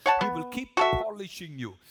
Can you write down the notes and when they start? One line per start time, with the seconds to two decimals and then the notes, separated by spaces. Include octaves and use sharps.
0.06 C#5 F#5 A5
0.21 B3
0.77 F#4 A4 E5